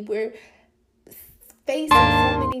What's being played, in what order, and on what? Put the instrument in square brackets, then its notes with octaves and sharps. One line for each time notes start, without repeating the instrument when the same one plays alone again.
[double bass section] D#2 G#2 [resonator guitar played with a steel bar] A#3 D4 [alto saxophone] A5 [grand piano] C6